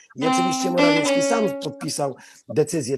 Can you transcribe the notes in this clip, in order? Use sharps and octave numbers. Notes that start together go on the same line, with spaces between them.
C4
D4
C#4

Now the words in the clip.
I oczywiście Morawiecki sam podpisał decyzję.